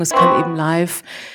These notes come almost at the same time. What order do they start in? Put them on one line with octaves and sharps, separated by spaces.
E4 C4 F#4 B3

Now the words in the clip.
Es kann eben live